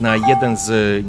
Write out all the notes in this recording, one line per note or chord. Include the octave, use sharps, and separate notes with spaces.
D6
C#6
G5